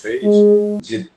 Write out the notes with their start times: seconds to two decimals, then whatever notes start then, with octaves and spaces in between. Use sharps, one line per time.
0.23 G#3